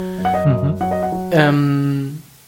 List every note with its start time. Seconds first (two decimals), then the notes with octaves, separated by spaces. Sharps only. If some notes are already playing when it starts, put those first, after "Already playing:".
Already playing: F#3
0.18 F#2
0.25 F#5
0.34 D#5
0.50 F#2
0.81 F#3 F#5
0.91 D#5
1.03 F#5
1.12 F#3